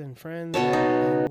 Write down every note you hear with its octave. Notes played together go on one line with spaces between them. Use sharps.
B2 B3 C#5 A5
D#4